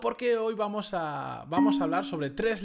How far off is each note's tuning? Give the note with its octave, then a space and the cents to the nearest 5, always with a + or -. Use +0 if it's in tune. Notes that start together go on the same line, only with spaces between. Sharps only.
C#4 +15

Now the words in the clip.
porque hoy vamos a, vamos a hablar sobre tres